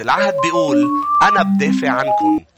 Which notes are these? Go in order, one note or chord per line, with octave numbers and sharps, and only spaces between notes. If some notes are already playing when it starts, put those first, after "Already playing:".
C#5
C6
C#5
D4
C#6
D6
D6
G3
C4
D#5
G#5
D#4